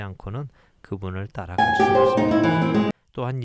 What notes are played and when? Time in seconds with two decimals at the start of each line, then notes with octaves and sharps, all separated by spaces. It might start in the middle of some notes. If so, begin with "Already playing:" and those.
1.58 G#5
1.79 G4
1.95 C5
2.17 D#4
2.31 E4
2.43 E3
2.62 C4
2.74 G#3